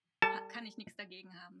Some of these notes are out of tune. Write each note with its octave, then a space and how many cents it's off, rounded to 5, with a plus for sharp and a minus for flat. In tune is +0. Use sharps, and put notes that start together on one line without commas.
G3 +0 A4 +35 A5 -15